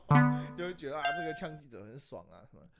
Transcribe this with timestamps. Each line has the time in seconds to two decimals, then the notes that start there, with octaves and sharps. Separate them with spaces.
0.11 D3 B3
1.03 F5 G6